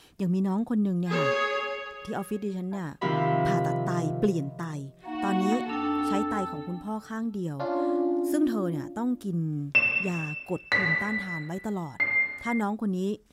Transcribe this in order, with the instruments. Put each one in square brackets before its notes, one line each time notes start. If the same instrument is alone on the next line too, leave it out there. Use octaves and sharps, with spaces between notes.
[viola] G#4 C#5
[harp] C3 D#3 F3 G4 E5 B5
[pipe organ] A#3 D#4 [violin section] F#4
[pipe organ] F2 E6 [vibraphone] D4 G5 [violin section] A4
[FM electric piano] C#4 D4 F4
[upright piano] E7
B6
C7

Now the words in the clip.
อย่างมีน้องคนหนึ่งเนี่ยค่ะที่ออฟฟิศดิฉันเนี่ยผ่าตัดไตเปลี่ยนไตตอนนี้ใช้ไตของคุณพ่อข้างเดียวซึ่งเธอเนี่ยต้องกินยากดภูมิต้านทานไว้ตลอดถ้าน้องคนนี้